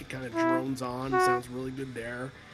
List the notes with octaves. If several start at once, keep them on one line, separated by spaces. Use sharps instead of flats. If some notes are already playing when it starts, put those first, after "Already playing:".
E4
F#4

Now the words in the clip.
It kind of drones on, sounds really good there.